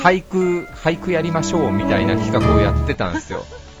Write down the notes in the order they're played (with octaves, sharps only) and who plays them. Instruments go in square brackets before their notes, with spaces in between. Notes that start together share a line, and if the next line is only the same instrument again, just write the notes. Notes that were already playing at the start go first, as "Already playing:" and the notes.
[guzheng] F5
[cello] G2 E4
[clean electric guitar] A2
[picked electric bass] D#1 D2 F3 [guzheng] G#4 D5 D#5